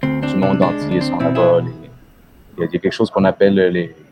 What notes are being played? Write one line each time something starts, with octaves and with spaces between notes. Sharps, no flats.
D2 C4
C4 D4
C3 D4
G#3 D4
D2
D4
C4
B2 C4 E4
B3 E4 G#4